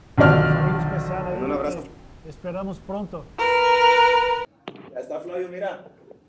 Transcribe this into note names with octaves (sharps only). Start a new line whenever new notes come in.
B1 D3 D#3 F3 D5 F6
A#4 B4